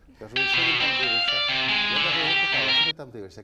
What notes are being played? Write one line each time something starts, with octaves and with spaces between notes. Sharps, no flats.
G4
B2
C4
F5
D5
C3
G#3
D3
C#3
G4
C3
A#4